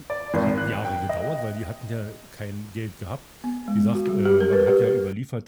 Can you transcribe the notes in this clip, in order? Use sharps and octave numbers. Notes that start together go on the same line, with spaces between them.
D5
G#1
F#6
G5
D#5
B3
G#3
F#4
G3
G4
A#4
B4
G4